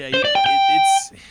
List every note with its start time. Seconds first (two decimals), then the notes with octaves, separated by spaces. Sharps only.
0.14 C5
0.25 D5
0.35 G5
0.46 G5